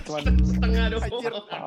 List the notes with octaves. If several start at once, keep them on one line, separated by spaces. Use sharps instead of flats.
B1